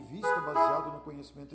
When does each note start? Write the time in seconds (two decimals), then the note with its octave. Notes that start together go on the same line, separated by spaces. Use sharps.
0.23 G#4 B4
0.55 E4 G#4